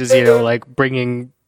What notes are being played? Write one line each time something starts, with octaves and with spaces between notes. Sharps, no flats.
C5
A#4